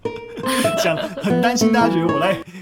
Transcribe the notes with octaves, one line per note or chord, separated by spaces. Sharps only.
A#4
C5
E5
B3
A3
E3
C#5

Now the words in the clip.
想很担心大家觉得我在